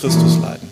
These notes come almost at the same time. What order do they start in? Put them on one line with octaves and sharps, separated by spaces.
E3 F#3 A#2